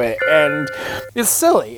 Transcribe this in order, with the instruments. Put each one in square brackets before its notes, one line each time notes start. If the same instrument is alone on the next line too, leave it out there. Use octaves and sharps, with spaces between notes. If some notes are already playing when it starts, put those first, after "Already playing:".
[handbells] C5 F#6 A6 C7